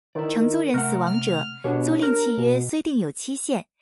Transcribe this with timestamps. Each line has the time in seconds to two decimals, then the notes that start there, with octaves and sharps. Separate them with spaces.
0.15 D#3 E4 D5
0.74 C3 A3 A#4 F#5
1.07 F6
1.64 B2 D4 G4 C#5
2.02 A#4
2.38 B2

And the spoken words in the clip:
承租人死亡者，租赁契约虽定有期限，